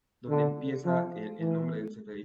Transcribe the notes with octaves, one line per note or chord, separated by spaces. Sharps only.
D3
F3
E3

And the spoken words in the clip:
donde empieza el, nombre del CFDI.